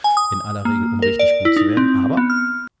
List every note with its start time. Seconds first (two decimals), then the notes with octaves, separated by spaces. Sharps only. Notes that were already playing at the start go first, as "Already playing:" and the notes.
0.04 G#5
0.17 D#6
0.65 A#3
1.02 A#4
1.19 D5
1.45 E4
1.56 D#4
1.77 C4
2.17 B3
2.30 F6